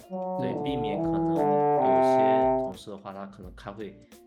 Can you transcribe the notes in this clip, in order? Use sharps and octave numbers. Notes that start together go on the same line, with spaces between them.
F#3
D3
E3
D3
C3